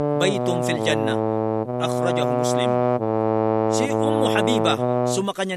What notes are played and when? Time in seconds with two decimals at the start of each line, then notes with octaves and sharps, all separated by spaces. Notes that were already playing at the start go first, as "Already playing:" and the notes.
Already playing: D3
0.33 B2
0.77 A2
1.66 B2
2.99 A2
3.89 A2
4.78 B2